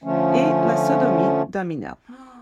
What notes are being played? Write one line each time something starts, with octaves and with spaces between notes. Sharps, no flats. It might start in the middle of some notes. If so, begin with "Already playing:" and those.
D3 F3 A3 C#4